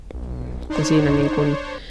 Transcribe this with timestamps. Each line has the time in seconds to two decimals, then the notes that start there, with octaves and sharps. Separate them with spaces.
0.14 B1
0.70 D4 D#4 C5 C#5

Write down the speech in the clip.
kun siinä niin kuin,